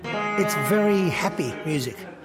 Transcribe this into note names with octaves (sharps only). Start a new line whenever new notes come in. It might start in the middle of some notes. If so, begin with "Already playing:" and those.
A#3
G#3
G#3
G#3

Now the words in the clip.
it's very happy music